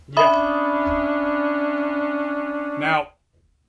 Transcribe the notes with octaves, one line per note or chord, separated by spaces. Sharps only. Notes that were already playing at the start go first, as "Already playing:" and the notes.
C#4 D4 E5 B5 D#6